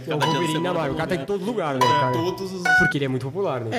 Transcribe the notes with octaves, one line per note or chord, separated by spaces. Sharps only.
B5
B5
F#5